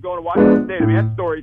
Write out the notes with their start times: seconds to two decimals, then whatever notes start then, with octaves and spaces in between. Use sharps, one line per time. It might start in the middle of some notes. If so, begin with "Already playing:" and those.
0.35 F3 G#3 B3 D4
0.80 A2